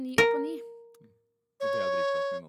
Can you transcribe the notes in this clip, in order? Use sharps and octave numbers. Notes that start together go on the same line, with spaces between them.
A#4
C#5